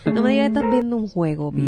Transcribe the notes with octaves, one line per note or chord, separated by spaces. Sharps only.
A3 G#4
A4 A#4 C5 A#5